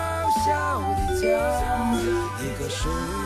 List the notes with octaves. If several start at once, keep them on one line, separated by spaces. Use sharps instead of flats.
A5
C6
G5
F#4
D5
F#5
A#3
F4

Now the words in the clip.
小的家，一个属于